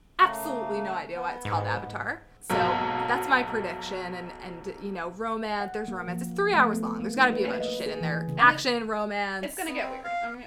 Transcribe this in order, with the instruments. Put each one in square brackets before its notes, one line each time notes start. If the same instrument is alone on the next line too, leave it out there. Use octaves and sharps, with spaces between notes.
[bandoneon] C#3 A3 A#3
B3
[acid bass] G#2
[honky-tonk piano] B1 G#2 F#3 A#3
[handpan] F#5
A#3
F3
A3
B3
A#3
D#4
B4
D#5
G#4
E3
C#3
[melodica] B3
C4
F5